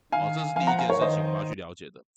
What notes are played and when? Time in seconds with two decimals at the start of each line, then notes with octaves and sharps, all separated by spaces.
0.12 D#3 F5 G#5
0.56 F3 F5 G#5
0.67 F#5 A#5
0.79 F5 G#5
0.89 A#4 C#5
1.01 D#3 C5 D#5